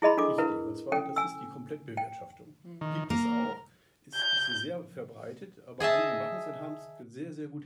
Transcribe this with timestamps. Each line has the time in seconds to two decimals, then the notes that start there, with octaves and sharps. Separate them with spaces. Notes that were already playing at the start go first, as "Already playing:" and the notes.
0.02 E4 G#4 D#5 B5 C6
0.18 D4 A4 D6
0.38 E4 A#4 B4
0.92 C#4 A4 G5
1.16 G#5 E6
1.97 G5
2.81 D#3
3.10 A#3 A#4
4.15 G6
5.80 G#4 D#5 E5 A5